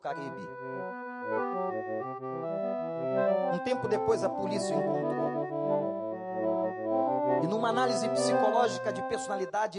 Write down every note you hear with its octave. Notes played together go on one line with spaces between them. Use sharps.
E3 B4
C3
C3
C3
F#3
B3
B3
A2
A4
B3 G4
F#3
A2 F#4
A2
C3 G4
C3
G4
E3
E5
G3
B3
E3
C3
G3
C5
F#3 D5
C4
C5
C4
B4
B2
C4 A4
B2 E4
C4
D4
B2
G3 E4
F#4
D3 E4
F#4
D3 E4
F#4
B3 E4
F#4
D3 E4
F#4
D3 E4
F#4
D3 E4
G3
D4
A2 E4
A2
F#3 F#4
A2
F#3 E4
A2
F#4
A2
E4
C4
C3 D4
C3
F#4
E3 E4
C3
C3 G4
B3 E5
C3 E5
B3 D5
C4 C5
A3
B2
B2
C4
C4
C4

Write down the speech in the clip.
Caribe. Um tempo depois, a polícia o encontrou. E numa análise psicológica de personalidade,